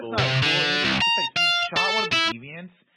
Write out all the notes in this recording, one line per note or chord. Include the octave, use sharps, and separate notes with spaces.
C3
D3
C2
A#5
F5
A4
E4